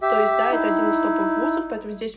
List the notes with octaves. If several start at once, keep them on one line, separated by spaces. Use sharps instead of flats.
G4 E5
D#4 E4